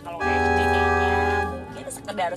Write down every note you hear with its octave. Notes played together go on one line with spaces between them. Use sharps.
E2 G4 G#5